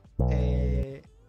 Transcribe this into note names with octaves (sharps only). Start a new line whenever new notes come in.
B1